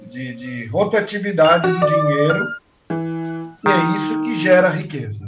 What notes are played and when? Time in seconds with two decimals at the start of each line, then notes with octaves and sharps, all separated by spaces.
1.45 F7
1.64 F#4
1.82 D5
2.30 F6
2.90 E3
3.66 D#3 D#4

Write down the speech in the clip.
de, de rotatividade do dinheiro, e é isso que gera riqueza,